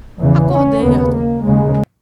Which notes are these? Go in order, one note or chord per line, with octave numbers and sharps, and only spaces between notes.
E2 C#3 E3
C#4
D#2 C#3 B3
A#3
D#2 C#3 G#3